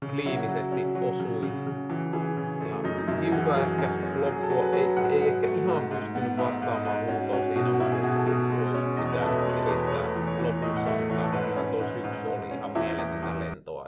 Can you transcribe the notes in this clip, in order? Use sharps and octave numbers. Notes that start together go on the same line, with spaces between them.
C#3
F#3 E4
F#4
F#3
C#4
F#3
C#3
C#3
C#3
E3
E3 G#4
C#3
A3
F#2 D#4
D#4
F#2 E4
G#4
E3 F#4
F#2 G#4
F#2
C#4
F#3 G#4
A4
F#3
B4
F#3
G#2 F#5
G#2
A3
G#2
G#2
B3
G#2 E5
G#2
D#5
G#2
C#4 F#4
C#4 F#4
B2 F#4
F#4
B2 E4
G#4
B2 F#4
A4
B2 G#4
G#3
C#4
E2 D#5
C#5
B4
B2 A4
E5
D#5
C#5
G#3 B4
A4
E2
C#5
A3 B4
E3
C#5
E3
A2 D#5
F#5
A3 E5
E3 C#5
A4
G#2 B4
C#4
G#2
G#2
G#2
C#4
E2 E4
E2
E2